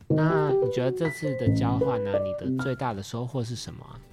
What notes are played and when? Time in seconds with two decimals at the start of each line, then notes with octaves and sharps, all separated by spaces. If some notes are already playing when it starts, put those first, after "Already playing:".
0.10 D#3
0.30 G4
0.49 G4
0.62 B4
0.77 F#4
1.05 B6
1.25 C5
1.46 A1
1.81 B4
2.14 D5
2.44 C3
2.59 F6